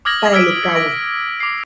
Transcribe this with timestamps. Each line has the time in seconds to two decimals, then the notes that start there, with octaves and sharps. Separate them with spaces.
0.05 D6 D#6 F6 G#6 A#6 F#7
0.33 E6 F6 G#6 A#6 B6 D7
0.75 A#6 D7
1.40 D6 C7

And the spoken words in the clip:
para el Okawe.